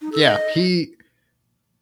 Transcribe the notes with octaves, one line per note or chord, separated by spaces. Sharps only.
D#4
A4
D#5